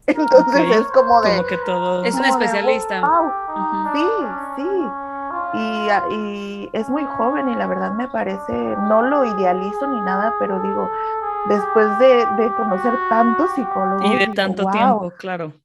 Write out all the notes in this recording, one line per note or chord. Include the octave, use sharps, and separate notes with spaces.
A#4
C#5
C5
B4
A#4
A4
G4
D#4
D4
C#4
C#4
F4
C#4
D4
G4
G#4
G#4
A4
G#4
G4
G4
F#4
G4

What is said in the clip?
Entonces es como de... Como que todo... Es un especialista. Sí, sí. Y, y, es muy joven y la verdad me parece, no lo idealizo ni nada, pero digo, después de, de conocer tantos psicólogos. Y de tanto tiempo, claro.